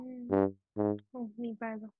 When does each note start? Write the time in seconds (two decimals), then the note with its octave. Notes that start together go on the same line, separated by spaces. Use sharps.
0.30 G2
0.77 G#2